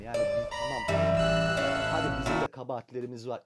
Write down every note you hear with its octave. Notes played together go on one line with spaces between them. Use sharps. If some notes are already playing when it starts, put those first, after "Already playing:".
D5
A#5 B5
F#2 E3 G3
A1 E6 F#6
A2 C#4 F5
A#2 E4 F#4